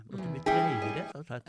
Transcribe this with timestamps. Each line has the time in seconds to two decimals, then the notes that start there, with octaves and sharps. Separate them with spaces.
0.18 E2
0.46 G3 E4 G#4 G5
0.82 D#5